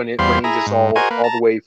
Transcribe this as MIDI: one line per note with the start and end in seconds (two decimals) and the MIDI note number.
0.19 0.39 40
0.19 0.39 55
0.19 0.39 72
0.19 0.39 77
0.19 0.39 83
0.19 0.39 84
0.44 0.66 64
0.44 0.66 68
0.44 0.66 82
0.67 0.91 44
0.96 1.09 66
0.96 1.09 68
0.96 1.09 70
0.96 1.09 72
0.96 1.09 75
0.96 1.09 80
1.11 1.22 58
1.11 1.22 71
1.24 1.38 81
1.24 1.38 82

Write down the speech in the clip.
and it ranges all all the way